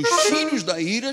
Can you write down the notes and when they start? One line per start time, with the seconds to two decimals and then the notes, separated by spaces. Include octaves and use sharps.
0.04 A#4
0.11 F4
0.17 D#5
0.24 G#4
0.31 D#4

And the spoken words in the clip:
os filhos da ira